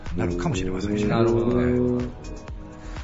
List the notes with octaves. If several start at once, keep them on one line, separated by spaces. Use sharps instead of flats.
F2
F#2
G#2
A#2
B2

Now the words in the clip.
なるかもしれませんしね。なるほど、なるほど。えー